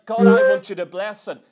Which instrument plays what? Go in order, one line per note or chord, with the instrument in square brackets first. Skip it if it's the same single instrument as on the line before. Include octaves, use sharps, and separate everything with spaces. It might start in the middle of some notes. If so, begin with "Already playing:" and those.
[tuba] G3 [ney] A#4
[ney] C5